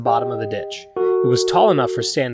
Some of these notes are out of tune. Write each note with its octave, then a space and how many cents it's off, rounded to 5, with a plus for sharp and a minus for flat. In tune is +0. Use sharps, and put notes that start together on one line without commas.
G4 +45 D#5 +0 G5 +0
F#4 +0 A#4 -45